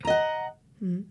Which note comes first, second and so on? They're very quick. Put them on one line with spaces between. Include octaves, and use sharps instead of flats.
A#5 D#5 F#5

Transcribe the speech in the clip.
Mm.